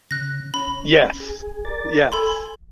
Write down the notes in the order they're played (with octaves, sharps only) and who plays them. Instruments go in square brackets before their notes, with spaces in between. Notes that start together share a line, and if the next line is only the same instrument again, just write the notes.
[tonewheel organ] C#3 [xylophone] F#6 A#6
[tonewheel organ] C#4 [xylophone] B5
[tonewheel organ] G#4
A#4 D5 A6
[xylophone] A4 B5 C6 [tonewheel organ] G#5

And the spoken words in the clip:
Yes, yes,